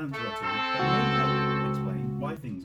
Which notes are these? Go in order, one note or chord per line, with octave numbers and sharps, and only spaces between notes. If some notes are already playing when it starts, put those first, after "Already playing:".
A3 A4
C4 A4
C#2 F#4